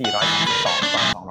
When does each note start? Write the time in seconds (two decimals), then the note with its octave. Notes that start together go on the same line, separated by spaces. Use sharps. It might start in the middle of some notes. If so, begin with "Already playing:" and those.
0.05 F#5
0.22 G#2 E3
0.47 A#4 B4
0.66 C5 C#5
0.83 D4
0.97 F#2 A#2